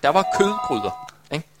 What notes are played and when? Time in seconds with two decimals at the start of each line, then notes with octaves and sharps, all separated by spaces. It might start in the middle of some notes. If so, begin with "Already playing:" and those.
0.12 E5
0.24 F#5
0.35 B5
0.47 D#6
0.59 F#5